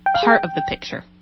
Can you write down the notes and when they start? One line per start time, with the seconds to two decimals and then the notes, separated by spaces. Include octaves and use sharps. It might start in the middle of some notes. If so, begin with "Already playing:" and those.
0.06 G5
0.14 F5
0.23 G#4
0.31 G5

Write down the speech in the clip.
part of the picture.